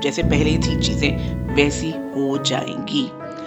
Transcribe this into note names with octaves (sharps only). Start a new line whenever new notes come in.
B1 E2 A#2